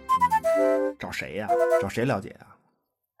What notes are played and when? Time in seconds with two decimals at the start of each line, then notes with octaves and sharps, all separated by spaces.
0.09 C6
0.20 B5
0.32 A5
0.43 E5
0.54 D4 G4 C5
1.47 F4 F5
1.50 B4
1.59 E5
1.70 E5